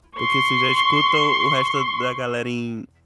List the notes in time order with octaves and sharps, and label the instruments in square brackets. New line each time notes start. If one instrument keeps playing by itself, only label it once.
[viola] C6 C#6